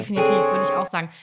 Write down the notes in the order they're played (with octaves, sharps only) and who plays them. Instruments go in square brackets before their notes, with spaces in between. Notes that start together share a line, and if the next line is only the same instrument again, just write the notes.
[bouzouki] D3 C4 G#4 [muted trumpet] C#5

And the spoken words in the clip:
Definitiv, würde ich auch sagen.